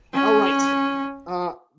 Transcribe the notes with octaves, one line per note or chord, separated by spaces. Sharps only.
C#4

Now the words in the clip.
All right. Uh,